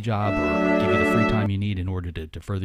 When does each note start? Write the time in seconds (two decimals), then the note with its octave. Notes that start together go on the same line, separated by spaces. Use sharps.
0.24 F#3 A3 D4 E5
0.90 E5